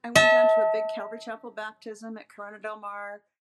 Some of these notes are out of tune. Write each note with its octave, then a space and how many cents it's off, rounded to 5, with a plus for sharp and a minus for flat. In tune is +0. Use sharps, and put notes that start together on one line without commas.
E5 -40 A5 +0